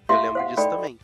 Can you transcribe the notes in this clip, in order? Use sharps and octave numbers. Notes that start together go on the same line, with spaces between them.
E4 G4 E5 F5 A#5 C6
C5 F5 F#5
D#4 A4 D5 D#5 G5 B5